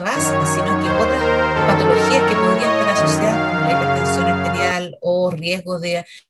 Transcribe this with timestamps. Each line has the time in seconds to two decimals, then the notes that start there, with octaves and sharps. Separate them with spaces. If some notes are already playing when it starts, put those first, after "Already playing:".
0.14 F#2 D#3 C#5
0.85 D#2 D#3 C5
1.20 A#4
1.56 F#2 D#3 A4
1.91 A#4
2.27 A2 C#5
2.62 D#5
2.96 F#2 D#3
3.33 F5
3.68 F#2 C#3 F5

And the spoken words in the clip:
base, sino que otras patologías que podrían estar asociadas como la hipertensión arterial o riesgo de,